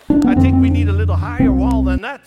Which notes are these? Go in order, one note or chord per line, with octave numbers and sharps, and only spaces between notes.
D4
B3
F2 D3 C4
C4
D4
C2 C3 C4